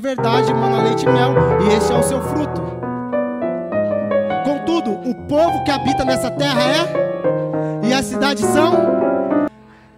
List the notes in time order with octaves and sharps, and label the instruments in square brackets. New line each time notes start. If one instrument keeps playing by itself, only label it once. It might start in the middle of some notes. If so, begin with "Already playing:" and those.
[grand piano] C3 [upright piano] A#4
[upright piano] A4
[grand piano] C3
[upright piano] G4
[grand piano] E3 [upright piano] A4
[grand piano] C3 [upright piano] B4
[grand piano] E2 [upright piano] B4
[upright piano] A4
[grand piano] G3 [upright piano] G#4
[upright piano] G#4
[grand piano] E2 [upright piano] C#5
[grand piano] B2
F3
B3
[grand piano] B3 [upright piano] D5
[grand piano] F3 [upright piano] E5
[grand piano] G#2 [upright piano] D#5
[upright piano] D5
[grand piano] G#2
[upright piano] C#5
[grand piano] E3 [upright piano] F#5
[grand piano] G#3
F3
F2
[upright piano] G#5
[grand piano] C3 [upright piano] G5
[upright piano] G#5
[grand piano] C3
[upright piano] G5
[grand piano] F3 [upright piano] E5
[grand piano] D3
[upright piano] D5
[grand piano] F3 [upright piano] D#5
[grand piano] F3 [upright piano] C#5
[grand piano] D#3 [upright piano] C5
[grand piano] D#3
G#3
G#3
[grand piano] A#2 [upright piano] F#4
[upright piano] F4
[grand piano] G3 [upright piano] E4
[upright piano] C4
[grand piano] G3 [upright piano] C#4
[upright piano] D4 [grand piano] D#4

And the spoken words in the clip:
verdade mana leite e mel, e este é o seu fruto. Contudo, o povo que habita nessa terra é, e as cidades são